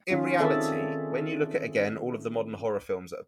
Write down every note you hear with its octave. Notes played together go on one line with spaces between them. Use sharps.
D#3 C#4 F4
D#3 C4 G#4 A4 D5 E5